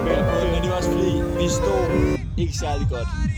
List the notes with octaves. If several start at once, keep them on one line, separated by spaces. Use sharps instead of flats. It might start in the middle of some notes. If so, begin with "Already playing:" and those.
Already playing: B2 G3 A#3 C5
C#5
D5
D3 F3 A3
C5
C5
B4
C5
D3 F#3 A3 C5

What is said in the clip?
Men, ja, på, men det var også fordi, vi stod ikke særlig godt.